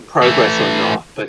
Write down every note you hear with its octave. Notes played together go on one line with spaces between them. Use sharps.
E3 A3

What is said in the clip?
progress or not but